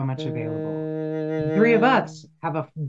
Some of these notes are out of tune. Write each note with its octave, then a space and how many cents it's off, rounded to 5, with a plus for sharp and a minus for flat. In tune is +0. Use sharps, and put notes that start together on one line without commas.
D#3 +10